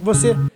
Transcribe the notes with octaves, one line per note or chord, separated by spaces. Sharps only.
C#3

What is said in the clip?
Você,